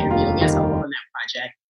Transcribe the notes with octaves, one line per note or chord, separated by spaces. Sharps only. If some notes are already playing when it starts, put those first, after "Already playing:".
Already playing: F1 D#2 D#3 G3 G4 A#5
F1 F4
D#2 D#3 G3